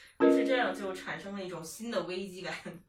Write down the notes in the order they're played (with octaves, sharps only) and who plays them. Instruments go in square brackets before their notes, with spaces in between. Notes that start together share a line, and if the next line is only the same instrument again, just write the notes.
[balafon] C#4 F4 A#4 B4 D#5